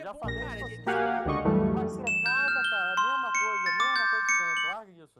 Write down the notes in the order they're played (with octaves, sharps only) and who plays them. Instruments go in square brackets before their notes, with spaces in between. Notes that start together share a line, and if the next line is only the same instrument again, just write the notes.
[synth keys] A#1 A#2 A#6
A#3 F#4 G4 F5 F#5 G#5
C#2 D3 D4 D#5 C#6
F#2 E3 G3 A3
[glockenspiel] E7
G6
F6
G7
C6
C#7
A6
D6
G6
C#7
F#7